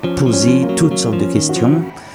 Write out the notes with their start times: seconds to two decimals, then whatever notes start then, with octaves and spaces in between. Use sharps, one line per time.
0.04 F3 C#4
0.26 F3
0.33 C#4
0.42 F#3
0.48 F3
0.63 A#3
0.69 F#3
0.91 F#3 A#3
1.13 F3
1.20 C#4
1.35 D#3
1.49 F#4
1.56 F3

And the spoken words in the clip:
posé toutes sortes de questions